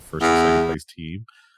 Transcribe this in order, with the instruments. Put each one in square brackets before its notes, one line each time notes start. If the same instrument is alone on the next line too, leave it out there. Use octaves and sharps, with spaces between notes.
[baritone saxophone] E2